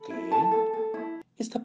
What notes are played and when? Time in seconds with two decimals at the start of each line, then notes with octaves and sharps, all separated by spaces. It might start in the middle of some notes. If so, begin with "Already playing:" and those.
Already playing: A4 B5
0.10 E4
0.31 A4 A5
0.51 A4
0.73 A4
0.94 E4